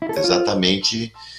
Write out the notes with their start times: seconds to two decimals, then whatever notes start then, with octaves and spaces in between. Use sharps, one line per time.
0.02 E4
0.09 A4
0.17 C#5
0.24 F4